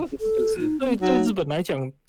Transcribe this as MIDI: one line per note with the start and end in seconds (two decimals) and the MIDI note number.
0.20 0.53 69
0.60 0.78 63
0.80 0.94 60
1.01 1.23 54
1.01 1.29 63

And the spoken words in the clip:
对对日本来讲，